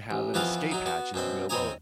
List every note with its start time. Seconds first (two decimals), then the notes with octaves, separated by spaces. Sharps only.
0.11 A1
0.34 F2 E3 B3 F4 B4 F5
0.71 F#3 D#4
0.86 B3 F#4
1.14 F#2 B2 C4 B5
1.49 C4 D#4 C#5 D#5 G#5 A#5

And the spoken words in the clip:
have an escape hatch and you can go, well, Yeah.